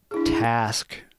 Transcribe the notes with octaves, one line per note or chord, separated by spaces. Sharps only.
D4 E4 G#4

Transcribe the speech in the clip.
task